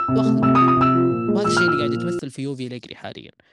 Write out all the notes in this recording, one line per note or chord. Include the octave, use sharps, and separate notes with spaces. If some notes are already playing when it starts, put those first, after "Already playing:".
Already playing: E6
C3
A3
C3 E6
D#6
F3
D#6
C3 E6
F3
A#2
G#3
A#2 E6
F3 F6
E6
A#2
F3